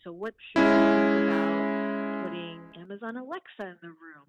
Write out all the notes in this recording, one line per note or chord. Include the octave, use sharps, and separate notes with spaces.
G#3 C#4 E4